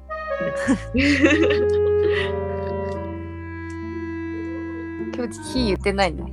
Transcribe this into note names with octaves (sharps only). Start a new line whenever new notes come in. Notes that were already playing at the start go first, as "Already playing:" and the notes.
D#5
C#5
G#4
D#2 C#3 G3 G4
E4
E2 B2 G3 D#4